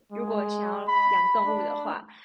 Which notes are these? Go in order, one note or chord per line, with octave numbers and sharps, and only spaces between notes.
G#3
B5
D4